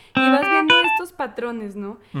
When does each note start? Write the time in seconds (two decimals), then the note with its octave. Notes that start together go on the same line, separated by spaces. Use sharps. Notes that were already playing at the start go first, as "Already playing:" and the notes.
0.17 C4
0.43 G4
0.70 B4
0.84 A5